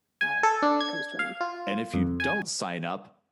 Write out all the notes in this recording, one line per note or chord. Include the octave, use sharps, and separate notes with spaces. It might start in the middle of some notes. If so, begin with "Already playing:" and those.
G#5
A4
D4
G#6
F5
F4
F2
G#5